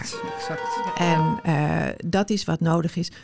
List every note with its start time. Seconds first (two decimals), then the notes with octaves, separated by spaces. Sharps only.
0.12 A#4 C#5
0.27 G5
0.42 B4 C#5
0.58 A#4
0.73 A#4
0.87 D#5
1.02 A#4